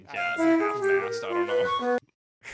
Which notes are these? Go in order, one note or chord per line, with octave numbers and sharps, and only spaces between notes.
F5
E4
G#4
G4
A#4
F4
B4
C#6
B3